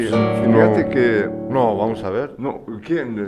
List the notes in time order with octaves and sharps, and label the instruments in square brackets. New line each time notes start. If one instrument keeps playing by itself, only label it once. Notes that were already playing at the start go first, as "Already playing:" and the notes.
[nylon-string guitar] D2 A2 F#3 A#4 D5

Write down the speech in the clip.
y, no, que... No, vamos a ver. No, ¿quién?